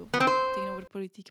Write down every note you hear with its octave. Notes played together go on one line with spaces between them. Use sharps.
B3
C4
C5